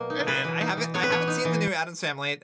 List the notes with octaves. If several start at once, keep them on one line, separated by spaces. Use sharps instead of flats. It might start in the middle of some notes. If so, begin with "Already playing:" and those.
Already playing: B2 F#3 A#3
D#4
B3 B4
E3
D#4
E3
B3 C#5
B4
E3 C#5
D#4
E3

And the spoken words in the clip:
And I haven't I haven't seen the new Addams Family.